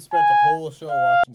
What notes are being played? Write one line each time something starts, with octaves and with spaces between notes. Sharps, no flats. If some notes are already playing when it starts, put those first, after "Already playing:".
G#5
F5